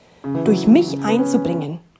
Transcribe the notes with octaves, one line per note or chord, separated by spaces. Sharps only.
C#3
E3
F#3
C#3
B3
C#4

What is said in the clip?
durch mich einzubringen.